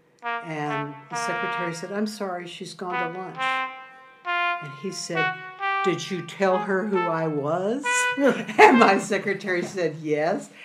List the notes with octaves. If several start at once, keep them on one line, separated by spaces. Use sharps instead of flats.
A#3
A3
A#3
B3
C4
F4
F#4
G4
G#4
A4
B4
C5